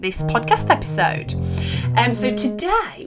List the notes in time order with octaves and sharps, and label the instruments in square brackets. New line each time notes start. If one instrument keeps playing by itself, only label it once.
[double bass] D#3
G#2
D#3
F1
B2
G#3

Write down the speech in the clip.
this podcast episode. Um, so today